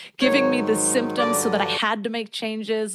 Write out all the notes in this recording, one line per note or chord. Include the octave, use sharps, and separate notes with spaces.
G#2 D#3 F#3 C#5
G2 D3 F#3 D5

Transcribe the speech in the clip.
giving me the symptoms so that I had to make changes.